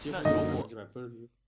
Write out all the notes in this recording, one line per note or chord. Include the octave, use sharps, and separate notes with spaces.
F#2 D3 F#3 A#3 D#4 D#5